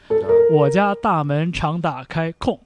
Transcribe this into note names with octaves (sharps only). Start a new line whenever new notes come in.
A4
A#4